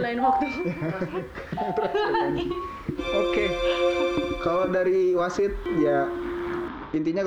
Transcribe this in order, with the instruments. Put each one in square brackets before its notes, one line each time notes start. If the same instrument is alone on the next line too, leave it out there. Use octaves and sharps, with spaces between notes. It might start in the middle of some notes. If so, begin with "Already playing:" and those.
[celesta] G5 A#5
D7
F5 F#5 A5
F4
C#6
[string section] F4 C5 D6
[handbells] F4